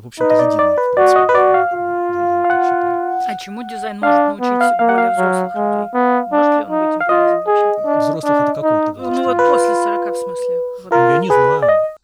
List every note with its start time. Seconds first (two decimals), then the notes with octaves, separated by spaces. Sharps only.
0.20 D#4 B4
0.30 D#5
0.39 D5
0.59 D5
0.78 B4
0.97 F#4 D5
1.16 D#5
1.29 B4
1.35 F#4 D5
1.54 F5
1.73 F4
2.44 F5
2.50 F#5
4.03 D4 F5
4.41 B3
4.61 F5
4.79 A#3 F5
4.89 F#5
4.98 F5
5.18 F#3
5.56 G#3
5.94 B3
6.32 D4
6.70 D#4
7.01 F5
7.09 F4 D#5
7.47 G#4
7.85 D4
8.24 D4
8.62 D#4
9.00 F4
9.39 B4
10.92 F4 A#4
11.30 G#4 B4
11.62 D5
11.69 D#5